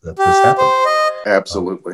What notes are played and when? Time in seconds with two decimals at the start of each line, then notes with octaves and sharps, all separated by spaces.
0.19 G4
0.58 C5
0.85 D#5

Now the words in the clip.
that this happened. Absolutely.